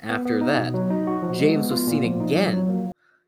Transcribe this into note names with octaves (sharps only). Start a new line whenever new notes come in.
B3
B3
D#4
B2
F#3
D#4
F#4
F3
G#3
B3
F4
A#2
F3
D#4
F#3
F#3
A#3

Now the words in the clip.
After that, James was seen again